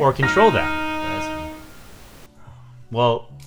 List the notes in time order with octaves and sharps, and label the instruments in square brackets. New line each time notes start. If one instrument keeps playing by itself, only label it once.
[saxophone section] D#4 [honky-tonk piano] F6 A#6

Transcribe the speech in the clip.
Or control them. That's deep. Well,